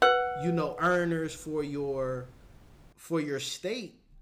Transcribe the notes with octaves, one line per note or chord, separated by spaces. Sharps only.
B4 F#5